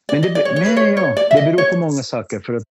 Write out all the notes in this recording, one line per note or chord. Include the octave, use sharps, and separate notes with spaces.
D5
D#5
D5
C#5
C#5
B4
C#5
C#5
D5
E5
D#5
C#5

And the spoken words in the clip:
Men det, men ja, det beror på många saker. För att